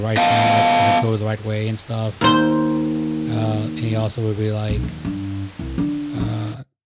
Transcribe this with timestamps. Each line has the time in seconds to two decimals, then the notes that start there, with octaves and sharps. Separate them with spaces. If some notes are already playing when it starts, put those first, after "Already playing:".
0.17 B3 D#5 F5 G5 A5
2.21 D#2 C5
4.69 B1
4.83 D#2
5.05 G2
5.59 C2
5.78 D3
6.20 D#4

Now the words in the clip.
right thing, like to go the right way and stuff. Uh and he also would be like uh